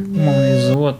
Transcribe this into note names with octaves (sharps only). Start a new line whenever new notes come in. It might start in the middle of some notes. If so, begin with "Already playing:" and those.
Already playing: G3
C#5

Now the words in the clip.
умовний завод,